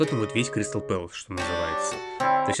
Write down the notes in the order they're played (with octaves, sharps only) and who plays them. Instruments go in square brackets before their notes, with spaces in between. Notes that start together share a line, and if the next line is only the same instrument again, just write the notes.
[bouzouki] C#3 D#5
[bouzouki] F#3 G3 D4 [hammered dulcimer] C#6
[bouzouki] F#4 A4
[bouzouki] D3 [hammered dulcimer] C4 E4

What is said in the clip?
этом вот весь Кристал Пэлас, что называется. То есть